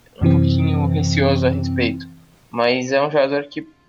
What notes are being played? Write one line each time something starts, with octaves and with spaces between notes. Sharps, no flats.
F#2 C3 E3 C4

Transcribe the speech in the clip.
um pouquinho receoso a respeito. Mas é um jogador que